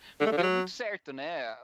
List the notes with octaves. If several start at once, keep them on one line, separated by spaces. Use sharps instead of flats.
D3
A3
D3
F3
F#3